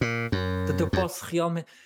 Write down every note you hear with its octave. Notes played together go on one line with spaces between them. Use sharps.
A#2
F#2
F2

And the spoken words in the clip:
Portanto, eu posso realmente.